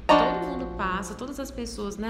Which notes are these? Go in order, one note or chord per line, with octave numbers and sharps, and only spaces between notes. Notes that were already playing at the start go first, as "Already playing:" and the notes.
F3 D4 F#4 D#5 A#5